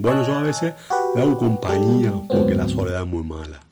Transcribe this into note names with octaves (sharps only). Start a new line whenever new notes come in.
C#5 D#5 G#5 A5 E6 F#6
F#4 G4 B4
G3 G#3 G4 A4
D2 G#2 F#3 B3 C4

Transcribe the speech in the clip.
Bueno, yo a veces le hago compañía porque la soledad es muy mala.